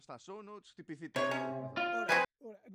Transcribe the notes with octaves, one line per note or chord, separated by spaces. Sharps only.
C3 C#5
C#4
F4
F3 C4 G#4 B4 G#5